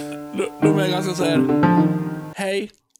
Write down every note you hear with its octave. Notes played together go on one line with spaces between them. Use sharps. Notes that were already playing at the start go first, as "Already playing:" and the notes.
Already playing: D3
D#3
D3
C3
D3
F3
D#3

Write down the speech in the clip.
de, de är ganska så här. Hej,